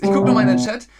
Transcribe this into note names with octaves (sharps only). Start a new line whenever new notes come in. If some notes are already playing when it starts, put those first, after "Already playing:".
G3
B2
B2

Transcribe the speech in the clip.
Ich gucke nochmal in den Chat.